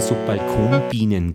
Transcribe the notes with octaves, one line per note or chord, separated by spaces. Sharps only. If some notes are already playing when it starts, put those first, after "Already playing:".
Already playing: A2 F#3
B2 F#3
C#4